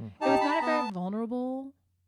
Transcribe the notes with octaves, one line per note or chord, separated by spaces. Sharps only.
D#4 G4 A5
B5
A#5
B3 A5